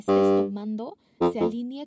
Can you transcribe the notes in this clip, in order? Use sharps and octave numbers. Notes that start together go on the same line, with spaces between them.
G2
F2
F2